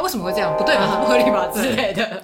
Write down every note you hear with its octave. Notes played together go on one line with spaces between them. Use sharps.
F#2 C3 D#3 G#3 D4 C5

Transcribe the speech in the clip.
为什么会这样？不对吧？这不合理吧？之类的。